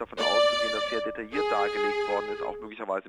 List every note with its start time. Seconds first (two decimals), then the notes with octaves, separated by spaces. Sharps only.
0.19 D5
1.33 G#4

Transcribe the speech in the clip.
davon auszugehen, dass sehr detailliert dargelegt dargelegt worden ist, auch möglicherweise